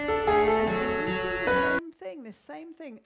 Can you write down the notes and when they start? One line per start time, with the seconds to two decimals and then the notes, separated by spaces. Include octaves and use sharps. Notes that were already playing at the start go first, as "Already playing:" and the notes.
Already playing: D4
0.08 A4
0.27 A3 G#4
0.48 A4
0.68 F#3
1.08 F#3
1.47 C#4 B4